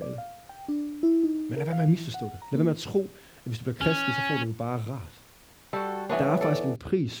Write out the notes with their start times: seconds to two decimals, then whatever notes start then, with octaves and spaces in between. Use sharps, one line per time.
0.02 D5
0.18 F5
0.49 G5
0.68 D4
1.03 E4
1.23 D#4
1.56 A#4
1.72 F5
1.88 E3
2.14 F#5
2.42 A#5
2.55 A#3
3.81 C#4
5.73 G3 F#4 A4
6.09 E3 B3 D4 C#5
6.41 A4 D5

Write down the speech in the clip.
af alle. Men lad være med at misforstå det. Lad være med at tro, at hvis du bliver kristen, så får du det bare rart. Der er faktisk en pris